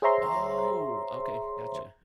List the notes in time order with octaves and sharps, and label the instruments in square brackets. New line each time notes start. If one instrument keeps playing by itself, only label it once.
[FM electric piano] G#4 C5 C#5 E5 A#5 C6